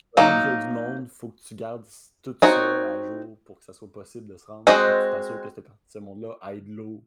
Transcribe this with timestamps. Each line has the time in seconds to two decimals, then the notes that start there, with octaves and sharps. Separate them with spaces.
0.17 F#3 A#3 D#4
2.42 C4 D#4 F#4 C#5
4.67 G#3 C4 F#4 C5 D#5